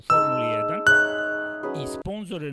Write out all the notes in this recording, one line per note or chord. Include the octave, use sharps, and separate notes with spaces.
G#3 D#4 A4 E6
D#4 G#4 C#5 E5 F#6
F#3 C#4 G#4 B4